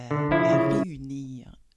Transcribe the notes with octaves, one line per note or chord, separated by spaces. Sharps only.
D3
F3 E4
C#3